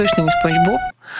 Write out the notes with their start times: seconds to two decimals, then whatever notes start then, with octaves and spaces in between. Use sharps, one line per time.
0.05 E5
0.28 F5
0.51 F#5